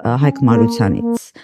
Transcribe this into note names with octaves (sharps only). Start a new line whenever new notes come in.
C#4
A#3
A#3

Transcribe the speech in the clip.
Հայկ Մարությանից